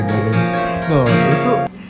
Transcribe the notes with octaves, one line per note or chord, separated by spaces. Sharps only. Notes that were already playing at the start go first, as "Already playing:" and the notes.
Already playing: F3 A#3 G#4
A#4 C#5
F3 A#3 C#4 C#5 F5
C5 C#5 E5
A#4 C#5
C#3 F3 A#3 C#5 F5
E5
C#5 F5